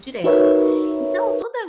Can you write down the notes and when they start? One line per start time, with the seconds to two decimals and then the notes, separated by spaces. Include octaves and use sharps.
0.24 D#4 F#4 A#4 B4 C#5 E5